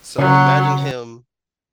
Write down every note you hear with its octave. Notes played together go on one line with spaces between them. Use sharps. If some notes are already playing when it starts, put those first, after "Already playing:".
C#3 F#3